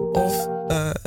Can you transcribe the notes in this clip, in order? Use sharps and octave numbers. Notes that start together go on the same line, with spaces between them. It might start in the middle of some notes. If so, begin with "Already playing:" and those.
Already playing: C3 F3 A#3 G4 A#4
G5
F5